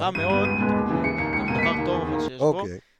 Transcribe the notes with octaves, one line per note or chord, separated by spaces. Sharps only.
G2 D#7
G3 B3 D#7
C#2 D#7
B2 G#3 B3
D#2
C#3 E3
D#2 C#7
D#3 A#3 C#7
C#2 C#7
B2 A#3 D#7
B6
D#2 C#7
D#3 A#3
E2
D#3 A#3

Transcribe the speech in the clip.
רע מאוד, והוא גם דבר טוב, אבל שיש בו, אוקיי,